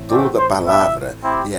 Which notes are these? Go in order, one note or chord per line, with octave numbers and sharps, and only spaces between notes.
A3 C4 F#4 D5
C5
B3 D4 G4 E5
C4 E4 G4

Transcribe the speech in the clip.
toda a palavra. É